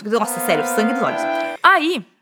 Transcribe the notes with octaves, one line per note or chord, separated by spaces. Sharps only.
A#3 B3 C5 F5
D4 E4 B4 G5